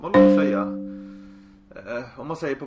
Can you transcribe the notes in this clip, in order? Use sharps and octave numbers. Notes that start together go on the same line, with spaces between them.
G3 D4 C5